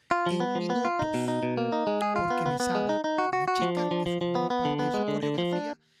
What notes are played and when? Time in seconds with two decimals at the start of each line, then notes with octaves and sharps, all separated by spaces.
0.11 F4
0.26 F3
0.40 B3
0.55 F3
0.70 B3
0.85 F4
0.99 D#4
1.14 B2
1.28 D#4
1.43 B2
1.57 A#3
1.72 D#4
1.87 G#3
2.02 G#4
2.16 F4
2.30 B3
2.46 B3
2.60 B3
2.75 G#3
2.89 D#4
3.04 D#4
3.18 F#4
3.33 F#4
3.48 F#4
3.62 F3
3.77 D4
3.91 F3
4.06 F3
4.21 F3
4.35 B3
4.50 B3
4.65 D3
4.79 B3
4.94 G#3
5.08 D3
5.23 D3
5.38 F3
5.53 D4